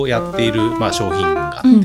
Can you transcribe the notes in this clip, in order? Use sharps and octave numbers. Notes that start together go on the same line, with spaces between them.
F3
G3
D4
E4
E4
F4
G4
G4
F4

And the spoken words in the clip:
をやっている、まあ、商品群があって、